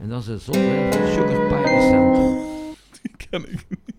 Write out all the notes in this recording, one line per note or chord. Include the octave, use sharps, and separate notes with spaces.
G3 C4 B4
D3 F#3 G#3
C4 D#4 C7